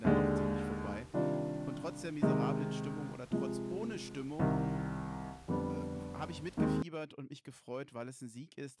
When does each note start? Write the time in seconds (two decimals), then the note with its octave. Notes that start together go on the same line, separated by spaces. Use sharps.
0.04 D#2 D3 G#3 D4 G4
1.14 C3 D#3 G3 D4 F4
2.22 C3 D#3 G#3
3.31 C3 F3 G#3
4.39 C2 C3 D#3
5.48 F2 D3 G3 B3 D4
6.57 D#2 D#3 G#3 C4